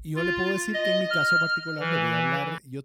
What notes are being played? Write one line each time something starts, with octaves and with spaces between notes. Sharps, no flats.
F4
D#5
F6
E3